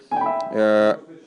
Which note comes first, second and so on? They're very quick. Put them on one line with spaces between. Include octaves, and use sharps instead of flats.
G#5 G5 B5 E5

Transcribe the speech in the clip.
Э,